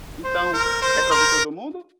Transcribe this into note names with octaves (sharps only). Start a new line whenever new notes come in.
C5
A#4
C5
A#4